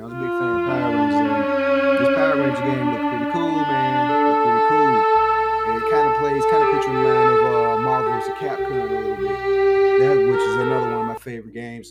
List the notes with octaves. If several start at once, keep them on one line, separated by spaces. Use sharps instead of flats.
F4
D4
C#4
D4
D4
A4
A4
A4
G4
A4
A4
G4
G4
A#4
A4